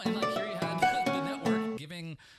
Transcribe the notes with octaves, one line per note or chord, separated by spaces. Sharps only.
A3
D5
E5
E3
F#5
C#4
A3